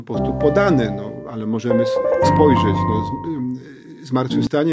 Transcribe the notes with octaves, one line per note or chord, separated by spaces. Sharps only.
C2 C3 G3 D5
D5
C5
C5
D5
C5
G1 F2 D3 F3 A#5
A#5
C6
A#5
A#2 F3 A#3 D4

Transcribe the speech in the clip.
po prostu podane, no, ale możemy spojrzeć, no, zmartwychwstanie